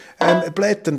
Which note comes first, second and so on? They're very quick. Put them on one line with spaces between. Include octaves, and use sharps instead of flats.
E3 D#4 E4